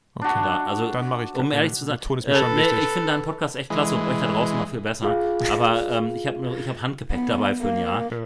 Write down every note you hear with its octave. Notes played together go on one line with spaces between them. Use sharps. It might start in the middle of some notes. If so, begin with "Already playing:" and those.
D4 F#4
A4 B4
E3 G#3
F4 G#4 F5
B3
A#3